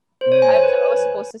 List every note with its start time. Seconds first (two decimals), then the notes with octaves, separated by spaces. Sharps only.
0.21 C5
0.32 C#5
0.42 G#5
0.53 C#5
0.63 B4